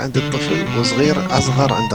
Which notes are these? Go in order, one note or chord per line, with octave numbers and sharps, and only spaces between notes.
D3
D3
G3
B2
C4
F#3
F#4
C2
A#5